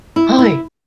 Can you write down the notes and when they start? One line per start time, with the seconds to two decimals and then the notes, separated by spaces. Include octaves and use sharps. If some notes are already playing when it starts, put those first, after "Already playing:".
0.16 E4
0.38 E4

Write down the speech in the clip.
はい。